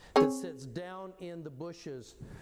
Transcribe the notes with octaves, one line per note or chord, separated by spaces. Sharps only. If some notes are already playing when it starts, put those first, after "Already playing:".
C4 G#4 C#5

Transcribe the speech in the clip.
that sits down in the bushes,